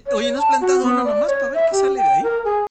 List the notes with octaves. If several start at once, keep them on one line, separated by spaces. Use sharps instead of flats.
C#5
C#5
A5
F#4
B3
D5
C#5
E5
G4
G5
A#4
G#4